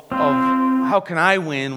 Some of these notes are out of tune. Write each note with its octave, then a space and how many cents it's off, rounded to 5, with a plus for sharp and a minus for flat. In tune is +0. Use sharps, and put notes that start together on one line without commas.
C4 +0 F4 -15